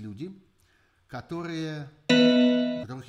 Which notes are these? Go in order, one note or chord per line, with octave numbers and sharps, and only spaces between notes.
E3 B3 B4 D#5 E5